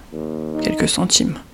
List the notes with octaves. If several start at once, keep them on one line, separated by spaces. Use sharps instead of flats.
D#2
D#4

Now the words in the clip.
quelques centimes.